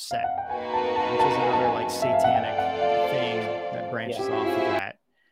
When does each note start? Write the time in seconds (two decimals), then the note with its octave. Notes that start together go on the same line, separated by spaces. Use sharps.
0.11 F5
0.24 F#5
0.38 G5
0.50 A#3 D#4 F#4 B4 G#5
0.74 A5
0.96 A5
1.19 A5
1.42 G#5
1.53 A5
1.64 G#5
2.02 E5
2.13 F5
2.24 F#5
2.35 F4 A4 D5 G5
2.58 F#5
2.81 F5
3.04 C5
4.19 C#4 E4 G4 G#4 C5 E5
4.33 F#4
4.46 F4
4.59 F#4